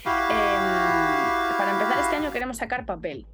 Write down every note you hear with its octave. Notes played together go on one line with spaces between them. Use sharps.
E4 F#4 G4 F5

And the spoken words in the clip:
Eh, para empezar, este año queremos sacar papel.